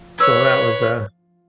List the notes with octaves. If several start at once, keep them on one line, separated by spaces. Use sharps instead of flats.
B4 C#5 E6 G#6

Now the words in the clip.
So that was a